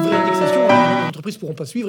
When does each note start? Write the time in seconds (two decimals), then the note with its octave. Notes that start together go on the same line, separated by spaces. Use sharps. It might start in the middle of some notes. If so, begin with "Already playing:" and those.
Already playing: E4
0.12 F#3
0.41 D4
0.69 B2 G5 B5